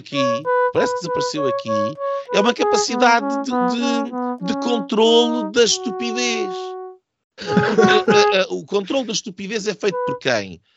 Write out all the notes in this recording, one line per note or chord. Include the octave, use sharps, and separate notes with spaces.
C#5
B4
B4
B4
C#5
C#5
C#5
B4
G#4
B3
C#4
B3
C#4
B3
C#4
D#4
F#4
G#4
F#4
G#4
B4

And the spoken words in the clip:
aqui que parece que desapareceu aqui, é uma capacidade de, de, de controlo da estupidez. Porque, a, a, o controle da estupidez é feito por quem?